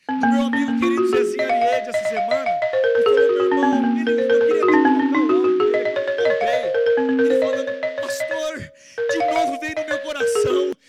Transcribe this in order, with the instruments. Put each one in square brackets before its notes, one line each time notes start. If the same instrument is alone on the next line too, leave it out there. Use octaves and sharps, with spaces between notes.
[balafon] C4
A#3
C#4
A#3
F4
F#4
G#4
D#5
F5
F5
D#5
D#5
D#5
F5
D#5
F5
D#5
C5
A#4
A#4
G#4
A#4
F#4
F#4
C#4
C4
A#3
A#3
A#4
C5
A#4
A#4
G#4
F#4
D#4
C#4
C4
C#4
D#4
F#4
F#4
G#4
D#5
D#5
C#5
C#5
A#4
D#5
C#5
F5
C#5
D#5
C5
A#4
A#4
C4
C4
A#4
C5
D#5
C#5
C#5
D#5
C#5
C#5
D#5
C#5
A#4
C#5
F5
D#5
F5
D#5
C#5
A#4
G#4
F#4